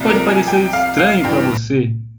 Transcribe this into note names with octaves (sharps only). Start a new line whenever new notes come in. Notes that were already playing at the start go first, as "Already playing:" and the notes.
Already playing: C2 C3 F3
A#4
G#5
G5
F5
F5
G2 E3 G5